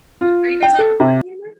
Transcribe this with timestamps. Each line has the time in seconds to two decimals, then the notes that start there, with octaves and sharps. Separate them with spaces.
0.21 F4
0.62 G5
0.79 A4
1.00 C3